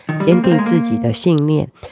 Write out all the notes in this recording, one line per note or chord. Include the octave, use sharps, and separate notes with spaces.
D#3
G3
A#3
C4
A#3
G#3
A#3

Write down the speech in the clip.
坚定自己的信念。